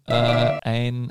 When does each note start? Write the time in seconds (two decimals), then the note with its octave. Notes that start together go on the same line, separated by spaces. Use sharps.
0.10 E5
0.14 D2 F5
0.28 D5
0.33 E5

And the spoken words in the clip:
äh, ein